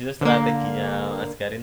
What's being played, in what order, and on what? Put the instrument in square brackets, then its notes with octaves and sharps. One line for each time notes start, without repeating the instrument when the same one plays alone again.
[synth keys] D3 A#3